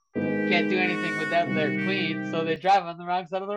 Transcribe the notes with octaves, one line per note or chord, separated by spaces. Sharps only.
G#2 D#3 G#3 B3 G4
F#4
C3 D#3 G3 F#4
G4
G4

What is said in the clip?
Can't do anything without their queen, so they drive on the wrong side of the